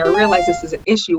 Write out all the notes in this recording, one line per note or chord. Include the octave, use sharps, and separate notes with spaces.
G4
G#5
A5
F5